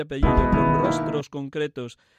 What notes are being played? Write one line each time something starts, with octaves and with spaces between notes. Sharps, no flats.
B2 G#3 B3 C#4 E4
B3
B2 D#3 G#3 B3 E4
D#3 A#3 E4